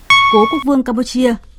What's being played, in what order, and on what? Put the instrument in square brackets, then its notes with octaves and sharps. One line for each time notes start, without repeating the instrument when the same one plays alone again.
[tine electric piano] C#6